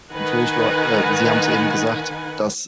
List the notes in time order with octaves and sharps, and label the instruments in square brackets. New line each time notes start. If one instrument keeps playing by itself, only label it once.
[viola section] D#3 D#4 B4 F#5 G#5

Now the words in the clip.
natürlich, du, äh, Sie haben es eben gesagt, dass